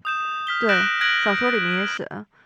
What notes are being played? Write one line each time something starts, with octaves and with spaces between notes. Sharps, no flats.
D#6 G6 E7
F6 B6 G7
F#6 G6 A#6 D7 E7 F#7
F#6 G#6 A#6 B6 D7 F#7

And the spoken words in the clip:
对，小说里面也写，